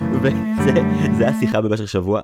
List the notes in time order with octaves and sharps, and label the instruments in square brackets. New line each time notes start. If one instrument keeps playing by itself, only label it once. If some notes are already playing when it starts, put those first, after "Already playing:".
Already playing: [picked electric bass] G1 F#2 C#3 E3 [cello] A3
[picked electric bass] F#2 D3 G3